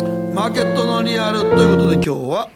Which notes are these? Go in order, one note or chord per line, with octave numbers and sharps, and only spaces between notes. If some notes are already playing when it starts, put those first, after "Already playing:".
Already playing: A2 F3 C5
A2 F3 C#5
A4
F2 C#3 F3 A#4